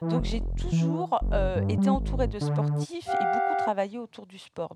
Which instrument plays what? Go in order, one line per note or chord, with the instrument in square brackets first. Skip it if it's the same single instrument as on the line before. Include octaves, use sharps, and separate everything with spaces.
[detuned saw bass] E3
F1
E3
F#1
G2
G3
G#1
D3
[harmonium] G4 F5 F#5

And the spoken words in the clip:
Donc j'ai toujours, été entourée de sportifs et beaucoup travaillé autour du sport.